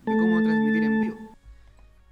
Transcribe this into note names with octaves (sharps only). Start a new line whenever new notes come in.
A3 A5